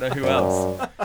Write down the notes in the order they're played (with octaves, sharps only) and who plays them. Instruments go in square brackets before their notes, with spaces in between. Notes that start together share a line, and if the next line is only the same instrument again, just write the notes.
[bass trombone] F#2 [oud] G3 G4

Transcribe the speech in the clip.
know who else,